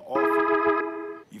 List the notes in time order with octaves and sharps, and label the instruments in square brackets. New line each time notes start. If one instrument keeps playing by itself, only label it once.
[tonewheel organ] E4 G#4